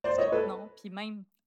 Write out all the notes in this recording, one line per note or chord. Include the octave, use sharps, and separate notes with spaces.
C5 D5
C#5 D#5
A4 B4